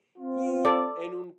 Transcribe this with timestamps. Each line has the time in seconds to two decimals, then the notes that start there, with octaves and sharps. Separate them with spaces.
0.18 C4 F4
0.65 A4 D5